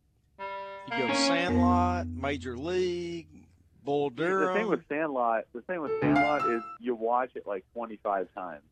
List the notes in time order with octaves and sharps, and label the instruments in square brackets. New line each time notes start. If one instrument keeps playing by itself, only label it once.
[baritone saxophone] G3
A#3
[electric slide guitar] C#4 C#5
[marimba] F2 B3 A#4 A#6
[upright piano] A4
D2
F5
E6